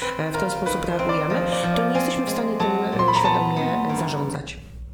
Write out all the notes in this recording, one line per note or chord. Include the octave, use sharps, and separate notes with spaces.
C4 B4
F4 A#4
D#3 B4
C5
C4
D5
F3 D#5
D5
F3
D5
C4 G#5
G#3
F#3 A5
A#2
C6
B5
A#5
B3 A5
B3
G2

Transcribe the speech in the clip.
e, w ten sposób reagujemy, to nie jesteśmy w stanie tym e, świadomie zarządzać.